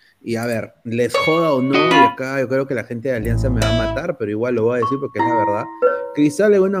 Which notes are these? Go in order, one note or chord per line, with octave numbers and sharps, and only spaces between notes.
C#5
F#4 D#5
C#4 F4 B5
A1
E4
C#6
E4 A#5 C6
B4 C#5